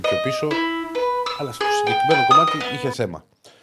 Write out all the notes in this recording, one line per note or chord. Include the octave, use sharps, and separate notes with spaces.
D#5
E4
B4
E6
G#4
G5
G5
D#6
D#5
B3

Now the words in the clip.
πιο πίσω. Αλλά στο συγκεκριμένο κομμάτι είχε θέμα.